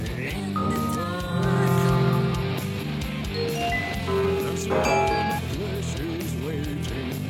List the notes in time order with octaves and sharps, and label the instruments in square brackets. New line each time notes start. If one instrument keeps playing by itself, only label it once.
[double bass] D#2 [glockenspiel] D#6
[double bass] C3 F3
[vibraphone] A#4
F5
G3
[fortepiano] F#2 [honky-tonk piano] G4
[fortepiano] G#4
[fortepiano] F2 A#2 D3 [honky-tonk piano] G#4 C5 D#5
[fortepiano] C#4 F4 C#5 [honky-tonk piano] G4 E5 [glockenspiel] G#5 D7 E7
[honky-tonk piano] C#2 E3 [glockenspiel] G#6